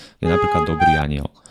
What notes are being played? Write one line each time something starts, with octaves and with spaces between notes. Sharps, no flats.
G#4
G5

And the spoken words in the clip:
je napríklad Dobrý aniel.